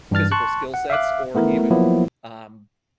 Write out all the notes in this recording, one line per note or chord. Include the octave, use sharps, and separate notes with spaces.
G2 E3 D4 F6 A6
A5 C6 C#6 F#6
F#5
E5 F5 D6 F#6
A3 B3 E4 A#4
F3 F#3 A#3 B3 E4